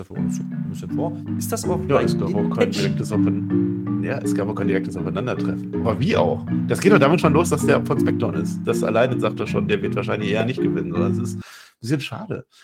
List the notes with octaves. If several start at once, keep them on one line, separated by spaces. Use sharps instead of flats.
D3 F#3 B3
D3 F3 A#3
G#2 D#3 A#3 D4
G#2 F#3 A#3 D#4
F2 D#3 G#3 D#4 F#4
D3 F3 A#3 F4 G#4
F3 A#3 D#4 G#4
D3 G#3 D#4
G#2 F#3 D4
A#2 F#3 D4 F4
A#2 G#3 D4
A#2 F#3 D4 G#4
F3 B3 D4 G#4
D#3 A#3 D#4 G#4
A#2 F#3 D4 G#4
F#2 F3 B3 D#4 G#4
G#2 D#3 A#3
A#2 F3 B3 D#4
D3 G#3 D4
F#2 D3 F3 B3
B2 A#3 D4 G#4
G#2 F3 B3 D4 F4
F3 G#3 D#4
F3 A#3 F4
B2 G#3 D4 F4
F#2 D3 F3 G#3
B2 G#3 B3 F4 G#4
A#2 F3 B3
D#3 F#3 D4 F4 G#4
G#2 F#3 A#3 F4